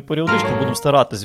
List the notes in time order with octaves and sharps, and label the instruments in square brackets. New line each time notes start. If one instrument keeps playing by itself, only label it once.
[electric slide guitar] G#2 F#3 A4 [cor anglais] F4 [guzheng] A#4 F5
[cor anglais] C#5